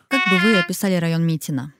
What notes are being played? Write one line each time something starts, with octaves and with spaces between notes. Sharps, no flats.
F#4
F#4
F4
F4